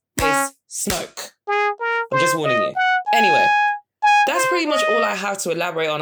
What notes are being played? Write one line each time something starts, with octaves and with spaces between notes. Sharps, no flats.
C#4
G#4
A#4
C5
D#5
F#5
G#5
G#5
C5
D#5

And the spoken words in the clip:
this smoke. I'm just warning you. Anyway, that's pretty much all I have to elaborate on.